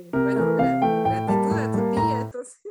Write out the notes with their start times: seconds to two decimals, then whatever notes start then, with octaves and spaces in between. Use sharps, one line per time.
0.13 C3 A#4
0.36 E3 A3 A#4
0.58 C3 F5
0.82 E3 A3 G5
1.05 A2 G5
1.27 G3 A#3 A5
1.51 A2
1.74 G3 A#3
1.97 A2 A#5